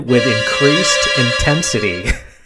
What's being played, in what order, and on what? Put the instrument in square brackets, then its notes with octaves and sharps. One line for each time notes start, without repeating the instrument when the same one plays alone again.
[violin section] C5 D5 F6 G#6 B6